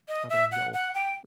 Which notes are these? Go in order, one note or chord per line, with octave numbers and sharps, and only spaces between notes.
D#5
E5
F#5
F#5
G5